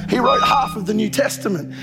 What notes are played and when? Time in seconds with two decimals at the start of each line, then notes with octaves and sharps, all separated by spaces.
0.26 D#6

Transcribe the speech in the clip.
He wrote half of the New Testament.